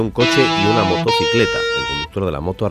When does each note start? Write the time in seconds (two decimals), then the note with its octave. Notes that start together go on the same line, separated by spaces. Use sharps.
0.20 E3
1.08 A#4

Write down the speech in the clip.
un coche y una motocicleta. El conductor de la moto ha